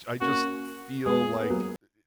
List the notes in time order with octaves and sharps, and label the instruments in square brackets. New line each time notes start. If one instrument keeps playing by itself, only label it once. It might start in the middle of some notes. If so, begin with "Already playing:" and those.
[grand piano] A#3 C#4 [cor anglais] F#4
[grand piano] G#3 B3 [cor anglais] G#4
[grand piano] A#3
B3
F#3 A#3